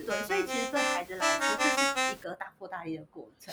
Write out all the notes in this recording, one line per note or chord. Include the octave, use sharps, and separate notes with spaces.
G#3
F#3
C4
C4 D4
D4 E4
C#4 D#4
C4 D4
C#4
C4